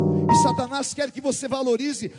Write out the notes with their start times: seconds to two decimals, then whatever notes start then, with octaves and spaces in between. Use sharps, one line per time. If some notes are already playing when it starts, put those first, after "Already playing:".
Already playing: G2 D#3 F#3
0.29 A#5